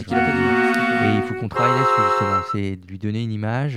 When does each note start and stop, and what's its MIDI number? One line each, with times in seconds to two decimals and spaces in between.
0.11 1.41 58
0.11 1.41 59
0.11 1.41 66
1.55 2.53 66
1.55 2.53 68
1.55 2.53 72
1.55 2.53 82
1.55 2.53 84
1.55 2.53 88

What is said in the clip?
C'est qu'il n'a pas d'image, je suis d'accord. Et il faut qu'on travaille là-dessus, justement. C'est de lui donner une image.